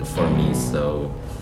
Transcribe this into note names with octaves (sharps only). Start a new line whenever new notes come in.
B1